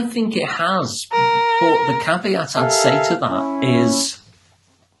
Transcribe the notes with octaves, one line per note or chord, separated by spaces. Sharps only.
A#4
G4 A4 A#4 E5 F5 G#5
C#4 E4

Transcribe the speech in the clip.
I think it has. But the caveat I'd say to that is